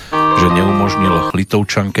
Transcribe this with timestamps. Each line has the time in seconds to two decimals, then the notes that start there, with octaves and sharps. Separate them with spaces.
0.12 D#3 G4
0.31 C5
0.50 F3 D#5
0.68 G4
0.86 D#3 G4
1.04 C5